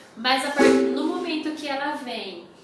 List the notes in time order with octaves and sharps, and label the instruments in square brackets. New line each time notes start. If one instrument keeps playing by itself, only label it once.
[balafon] B3 C4 E4 G4 A4 C#5